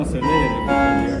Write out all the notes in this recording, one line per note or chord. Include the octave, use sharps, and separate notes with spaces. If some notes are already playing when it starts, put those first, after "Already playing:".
C4 A#5 B5
A#2 C#4 C#5 F5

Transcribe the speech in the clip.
acelere, porque llega